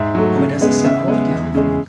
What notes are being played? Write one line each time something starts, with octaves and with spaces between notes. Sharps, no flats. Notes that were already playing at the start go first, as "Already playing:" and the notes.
Already playing: G#2 E5
F#3 A3
C#3
G#3 B3
C#3 E5
G#3 B3
E2
C#3 G#3